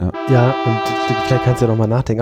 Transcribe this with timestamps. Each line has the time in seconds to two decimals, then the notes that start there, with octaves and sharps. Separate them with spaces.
0.14 E4 G4